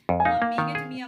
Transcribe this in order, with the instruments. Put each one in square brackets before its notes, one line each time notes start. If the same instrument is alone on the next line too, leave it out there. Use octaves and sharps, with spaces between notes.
[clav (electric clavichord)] F2
[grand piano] G#5
[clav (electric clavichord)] D#4 [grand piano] F5
[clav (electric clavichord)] A#3
D#3
G#4